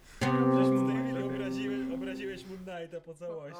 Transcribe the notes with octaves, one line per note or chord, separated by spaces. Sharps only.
C3 B3